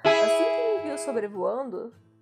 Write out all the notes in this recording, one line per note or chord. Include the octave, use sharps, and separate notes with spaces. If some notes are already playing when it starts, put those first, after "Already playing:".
E4 G#4